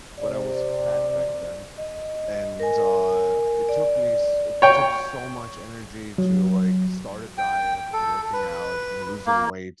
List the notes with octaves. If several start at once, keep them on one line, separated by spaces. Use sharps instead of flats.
C3 D5
D#5
A#4 G#5
D5
C#5 G5
F#3
G5
A4
B4
A#3